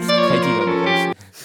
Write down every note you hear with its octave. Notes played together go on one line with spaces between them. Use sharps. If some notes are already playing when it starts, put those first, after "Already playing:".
Already playing: F3 A#3
D5
C#5
F3
A#4
A#4
C#4 A4
G4